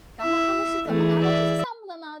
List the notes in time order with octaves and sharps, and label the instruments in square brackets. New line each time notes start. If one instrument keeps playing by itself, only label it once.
[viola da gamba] E4 [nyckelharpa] E5
[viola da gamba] E3 G#4 [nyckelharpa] A3
[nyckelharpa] D5 E5